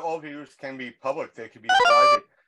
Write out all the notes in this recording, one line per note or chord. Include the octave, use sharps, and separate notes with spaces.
F#5
G5
B4
F5
D5